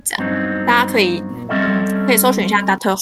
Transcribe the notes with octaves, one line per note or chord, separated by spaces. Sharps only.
G2 F#3 B3 C4 D#4
G3 C4 C#4 A4 D#5 E5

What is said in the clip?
这样大家可以嗯 可以搜寻一下 Dr.